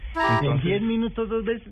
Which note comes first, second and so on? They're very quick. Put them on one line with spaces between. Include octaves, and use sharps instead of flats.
E4 A#5 G4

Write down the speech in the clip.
Entonces, ¿En 10 minutos dos veces?